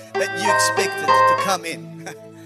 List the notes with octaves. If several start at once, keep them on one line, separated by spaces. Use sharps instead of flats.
G4
C5 D#5 A#5
G4
C5 D#5 A#5
C#5